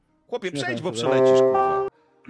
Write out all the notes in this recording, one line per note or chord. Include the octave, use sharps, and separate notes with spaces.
C3
G4